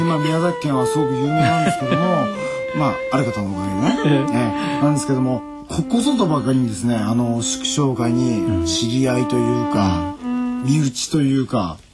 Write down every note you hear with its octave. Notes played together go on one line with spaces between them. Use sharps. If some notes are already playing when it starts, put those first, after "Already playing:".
Already playing: B4
A4
F5
D5
C5
D4
C4
B3
C4
E4
D4
B3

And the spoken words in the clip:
今宮崎県はすごく有名なんですけども、まあある方のおかげでね、ええ。なんですけどもここぞとばかりにですねあの祝勝会に知り合いというか、身内というか